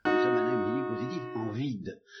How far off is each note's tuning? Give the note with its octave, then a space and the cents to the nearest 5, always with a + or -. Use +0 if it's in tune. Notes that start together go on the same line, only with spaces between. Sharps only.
D#4 +0 F#4 -25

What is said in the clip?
Nous sommes un infini positif en vide.